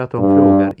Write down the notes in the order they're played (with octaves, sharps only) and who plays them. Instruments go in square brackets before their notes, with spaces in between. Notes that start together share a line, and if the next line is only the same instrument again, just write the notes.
[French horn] G2